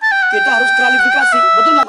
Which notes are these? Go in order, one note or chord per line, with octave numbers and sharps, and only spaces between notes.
A5
G5
F#5
G5
F#5
G5
F#5
E5